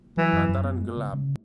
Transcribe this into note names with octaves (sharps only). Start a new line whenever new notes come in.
E3 F#3
F#2
F#2
B3
G#3
C#3
C#3